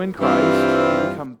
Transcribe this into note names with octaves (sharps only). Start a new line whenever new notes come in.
G2 E3 G3 C4 F4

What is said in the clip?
in Christ, we become